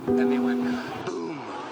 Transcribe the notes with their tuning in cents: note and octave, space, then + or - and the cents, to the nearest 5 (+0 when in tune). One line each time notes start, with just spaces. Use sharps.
B3 +0 G4 +20